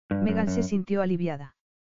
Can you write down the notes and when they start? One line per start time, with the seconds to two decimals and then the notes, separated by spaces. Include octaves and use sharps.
0.11 G2
0.29 F#2
0.47 F#2